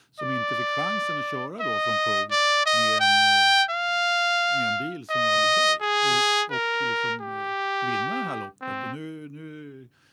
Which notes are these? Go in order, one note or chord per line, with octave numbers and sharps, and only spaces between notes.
D5
D#5
D5
D#5
G5
F5
D#5
G#4
A#4
G4
C4